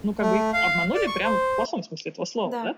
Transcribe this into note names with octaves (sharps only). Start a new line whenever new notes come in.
A3
F5
D5
C#6
C5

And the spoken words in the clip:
ну как бы их обманули прям в плохом смысле этого слова, Да.